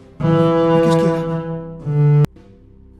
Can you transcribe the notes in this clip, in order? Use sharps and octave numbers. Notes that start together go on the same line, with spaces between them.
E3
D3